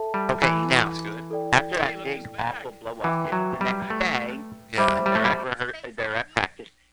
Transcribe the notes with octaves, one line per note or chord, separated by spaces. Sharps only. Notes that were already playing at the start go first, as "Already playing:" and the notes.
Already playing: A4 E5 A5
G3
E3
E4 A4 D5 G5
E3 B4 E5 G5 D6
F#3
G3
A3
G3 C5 E5 B5 D6
G3
A3
G3